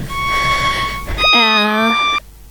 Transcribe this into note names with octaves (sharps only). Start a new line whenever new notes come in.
C#6
D#6
D6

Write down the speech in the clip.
Eh,